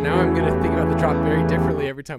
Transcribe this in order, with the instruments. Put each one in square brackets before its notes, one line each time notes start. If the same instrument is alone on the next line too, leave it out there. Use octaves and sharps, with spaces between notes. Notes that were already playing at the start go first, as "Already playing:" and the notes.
Already playing: [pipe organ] E2 C#3 E3 A3 [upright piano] G#4
[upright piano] F#4
G4
G4